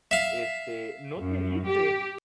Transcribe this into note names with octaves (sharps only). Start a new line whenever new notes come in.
E5 F5
F#2
G4